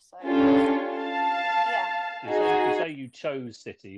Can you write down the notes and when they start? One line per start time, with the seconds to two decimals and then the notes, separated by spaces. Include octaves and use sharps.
0.23 C#4 D4 F4 G4 A4 C#5
0.93 F5 A5
2.26 D#4 F#4 G#4